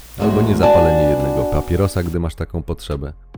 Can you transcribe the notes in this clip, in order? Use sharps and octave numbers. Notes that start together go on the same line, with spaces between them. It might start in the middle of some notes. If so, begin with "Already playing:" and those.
E2 A2 G#3 A3 F#4 C#5
B3 D4 F#4 D5 G#5 A5